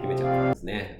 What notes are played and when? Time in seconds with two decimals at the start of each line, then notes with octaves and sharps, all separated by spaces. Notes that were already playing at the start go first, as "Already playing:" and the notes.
Already playing: C3 F3 C4
0.23 D5 F5